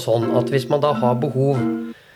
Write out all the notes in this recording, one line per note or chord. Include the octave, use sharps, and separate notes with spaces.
A#3 E4 F4 G4 C5
A3 A#3
A#3 E4 A#4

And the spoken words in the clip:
sånn at hvis man da har behov